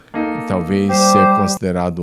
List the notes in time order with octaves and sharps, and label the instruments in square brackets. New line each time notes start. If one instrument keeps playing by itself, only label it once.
[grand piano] A#3 D#4 A4
[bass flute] G3 [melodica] G4 [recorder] C5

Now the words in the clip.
talvez seja considerado